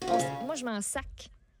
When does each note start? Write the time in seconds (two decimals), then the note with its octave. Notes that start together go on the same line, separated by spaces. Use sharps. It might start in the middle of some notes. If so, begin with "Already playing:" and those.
0.02 F#4
0.07 F3
0.13 C#4
0.19 C#3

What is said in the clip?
On Moi, je m'en sac.